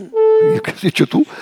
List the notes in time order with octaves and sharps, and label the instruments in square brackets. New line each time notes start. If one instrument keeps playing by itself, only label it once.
[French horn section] A4